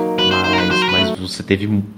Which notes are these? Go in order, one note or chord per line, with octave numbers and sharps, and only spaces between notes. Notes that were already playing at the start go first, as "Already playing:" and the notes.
Already playing: F#3 A#3 D#4
F#3 B4
C5
A#3 D#4 C5
A#4
B4
F#3 C5
A#4
B4
A3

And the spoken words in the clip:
Mas, mas você teve